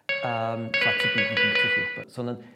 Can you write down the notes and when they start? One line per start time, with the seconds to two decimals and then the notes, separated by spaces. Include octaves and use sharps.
0.09 C#5
0.74 C#5
0.81 B4
1.00 B4
1.18 C#5
1.37 B4
1.55 B4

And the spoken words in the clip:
ähm, fortzubilden klingt zu furchtbar, sondern